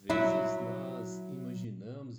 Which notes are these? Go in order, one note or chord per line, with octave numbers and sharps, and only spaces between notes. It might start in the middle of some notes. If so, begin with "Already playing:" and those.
F#3 E4